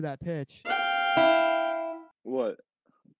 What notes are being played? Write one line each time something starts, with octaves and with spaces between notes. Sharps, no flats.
F5 G5
E4